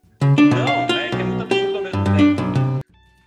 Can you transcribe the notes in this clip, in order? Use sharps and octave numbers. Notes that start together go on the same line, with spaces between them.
C#3
D4
B2
F5
F4
B1
G4
G2
G2
D4
B1
C3